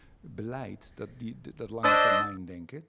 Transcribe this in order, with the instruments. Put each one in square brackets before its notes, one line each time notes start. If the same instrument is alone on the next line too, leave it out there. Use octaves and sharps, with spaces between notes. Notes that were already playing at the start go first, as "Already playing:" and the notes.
[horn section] D4 C5 D#5 [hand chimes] D#6 E6 A6